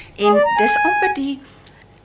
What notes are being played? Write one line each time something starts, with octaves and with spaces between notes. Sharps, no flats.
G#4
D5
A#5
G#5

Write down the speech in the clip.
en dis amper die